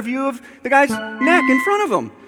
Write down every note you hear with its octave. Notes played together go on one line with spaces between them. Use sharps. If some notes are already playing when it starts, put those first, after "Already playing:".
A3 F#6
C4 C6 B6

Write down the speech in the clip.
view of the guy's neck in front of them.